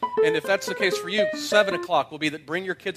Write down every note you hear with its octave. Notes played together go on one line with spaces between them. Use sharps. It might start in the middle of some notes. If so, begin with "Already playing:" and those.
B5
A4
C5
B4
C5
G#4
D#5
D4
D5
F4